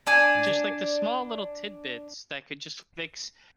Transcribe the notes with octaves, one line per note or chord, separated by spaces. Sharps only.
D4 D5 G#5